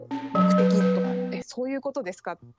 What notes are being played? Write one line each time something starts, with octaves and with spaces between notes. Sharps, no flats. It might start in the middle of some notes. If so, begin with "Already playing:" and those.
C#4
F#3
B4
B4
B3